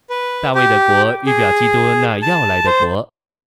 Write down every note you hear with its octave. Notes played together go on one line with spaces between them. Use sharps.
B4
G4
G#4
A5
C5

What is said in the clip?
大卫的国预表基督那要来的国。